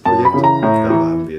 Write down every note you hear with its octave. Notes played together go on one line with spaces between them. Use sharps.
F#2 A5
B5
C#3 E3
A#5
A2
E3